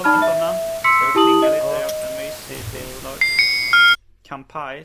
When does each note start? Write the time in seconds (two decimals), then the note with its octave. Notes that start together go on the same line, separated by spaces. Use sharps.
0.04 D#4 A5 B5 F6
0.22 E5
0.84 C6 E6 B6 C#7
1.15 E4 G4 A5 D#6 F#7
1.42 D#5
3.21 C7
3.39 C#7
3.73 F6